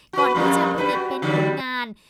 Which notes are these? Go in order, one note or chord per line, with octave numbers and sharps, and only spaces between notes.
F#4 B4
F2 G3 A#3
G3 B4
F#4
D3 F#3 G3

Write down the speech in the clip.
ก่อนที่จะผลิตเป็นเป็นผลงาน